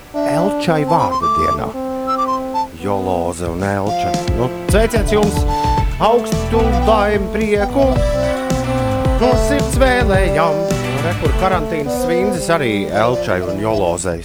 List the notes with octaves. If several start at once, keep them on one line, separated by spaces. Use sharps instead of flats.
D4 E5
C4
A5
B5
C6
A3 D6
C4
E6
D6
C6
A5
B3
F3 F5
D3 E5
E5
G5
F5
A5
A5
A3
B3 A5
G5
F5
G5
A3
B3 G5
E5
E5
D5
C4
C4
A3 E5
G3
D5
A3
B3 D5
C5
B4
C5
G3
F3 D5
C5
D5
E5
E3 D5
E5
D5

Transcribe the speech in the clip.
Elčai vārda dienā. Joloze un Elča. Nu, sveiciens jums! Augstu laimi prieku! No sirds vēlējām! Rekur karantīnas svindzes arī Elčai un Jolozei